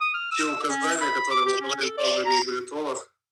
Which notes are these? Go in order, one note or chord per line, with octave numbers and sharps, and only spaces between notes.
D#6
F6
E6
C#4
B5
D6
G4
C#4
A4
D5
A#5